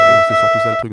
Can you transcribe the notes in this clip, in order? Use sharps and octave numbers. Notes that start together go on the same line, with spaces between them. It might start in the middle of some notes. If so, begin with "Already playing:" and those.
Already playing: E5
E5